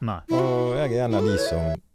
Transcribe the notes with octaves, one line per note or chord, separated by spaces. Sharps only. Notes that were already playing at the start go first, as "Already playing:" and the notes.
E4
F#4
E4
A4
B4
C#5
E5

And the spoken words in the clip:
Nei. Og jeg er en av de som